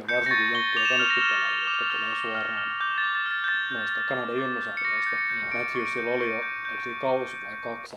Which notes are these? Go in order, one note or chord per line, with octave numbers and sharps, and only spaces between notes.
G6 C#7
A#6
C#6 A6
C#6 G7
D6 F7
E7
F7
F6
A#6
F6
D6
D6
F6
D6
F6
F6
D6 G6
A6
D6
A6
F6 A6
G6
D6 A6
G6
G6
D6
D6
G6
C#7
C#6 A#6
G6
C#7
G6
C#6 D7
C#6
D7
G6
C#6
G6
G6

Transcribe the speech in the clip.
ole, varsinkin Jenkki- ja kanukkipelaajilla, jotka tulee suoraan noista Kanadan junnusarjoista. Mm. Mm. Matthewsilla oli jo kausi vai kaksi